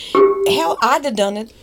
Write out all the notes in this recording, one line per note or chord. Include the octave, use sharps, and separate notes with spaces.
G4